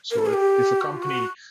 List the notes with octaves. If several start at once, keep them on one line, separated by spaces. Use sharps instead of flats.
A#4
A4
G#4
G4
F#4
F4
F#4